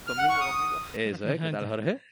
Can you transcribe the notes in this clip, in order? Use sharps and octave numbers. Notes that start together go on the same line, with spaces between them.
F6
F#5
C#6
D#6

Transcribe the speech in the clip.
Conmigo, conmigo. Eso es, ¿qué tal Jorge?